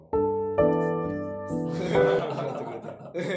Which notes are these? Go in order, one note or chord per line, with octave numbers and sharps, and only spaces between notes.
G2 A4
E3 B3 D4 A4 D5
G2
E3 B3 D4
D3 G4 B4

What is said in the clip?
よかったです。ありがとうございます。ありがとう